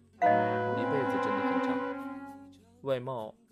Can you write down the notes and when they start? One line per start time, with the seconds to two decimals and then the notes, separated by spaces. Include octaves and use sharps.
0.22 A2 F#3 D#4 B4 D#5 F5
0.76 C4 C#4